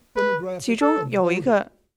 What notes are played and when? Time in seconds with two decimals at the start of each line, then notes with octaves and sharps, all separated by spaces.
0.16 B4
0.81 A4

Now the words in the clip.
其中有一个